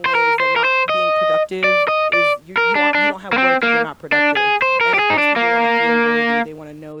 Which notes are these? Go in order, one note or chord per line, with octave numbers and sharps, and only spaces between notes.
C5
A#4
C5
A#4
C5
D#5
D5
D#5
D5
A#4
D4
D4
A#3
C4
A#3
D4
G#4
C5
A#4
G4
G#4
D#4
D4
A#3